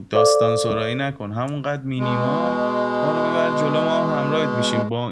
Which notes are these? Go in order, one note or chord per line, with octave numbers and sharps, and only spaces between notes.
A4 C5 D5 F5 D6
B2 G#3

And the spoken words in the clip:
داستان سرایی نکن. همونقدر مینیمال ما رو ببر جلو ما هم همراهت میشیم. با